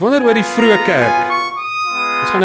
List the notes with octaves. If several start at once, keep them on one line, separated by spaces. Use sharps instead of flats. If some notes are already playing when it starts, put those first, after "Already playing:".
B3 F4 G#5
A#5
G#5
C#6
D#6
G#3 B3 F4